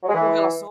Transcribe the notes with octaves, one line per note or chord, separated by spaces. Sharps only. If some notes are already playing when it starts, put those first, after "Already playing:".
F#3
G#3
E3